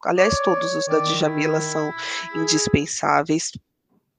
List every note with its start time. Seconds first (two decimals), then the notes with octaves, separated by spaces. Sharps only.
0.17 C#5 D5
0.88 D#3 D5
1.22 E4
2.32 G#4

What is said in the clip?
Aliás, todos os da Djamila são indispensáveis.